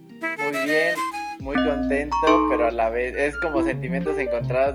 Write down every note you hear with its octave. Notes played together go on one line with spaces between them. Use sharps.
E4
A4
E5
D#5
C6
G#5
C4 D#5
A#5 C#6
D#4 A4 C6 C#6 G6
F6
E4
C#3
F3
G4
D5
C3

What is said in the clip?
Muy bien, muy contento, pero a la vez es como sentimientos encontrados